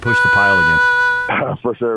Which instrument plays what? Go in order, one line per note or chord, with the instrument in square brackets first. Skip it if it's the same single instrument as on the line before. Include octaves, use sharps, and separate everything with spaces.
[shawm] B4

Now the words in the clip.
push the pile again. For sure.